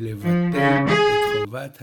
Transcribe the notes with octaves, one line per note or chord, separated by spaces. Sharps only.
F3
C#3
G#4